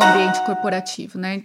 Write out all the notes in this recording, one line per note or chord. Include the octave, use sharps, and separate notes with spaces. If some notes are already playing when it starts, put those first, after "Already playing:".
D#4 F#4 F#5 A#5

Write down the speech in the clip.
ambiente corporativo, né?